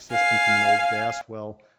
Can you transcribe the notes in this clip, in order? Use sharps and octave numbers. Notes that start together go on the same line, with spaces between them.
F5 G#5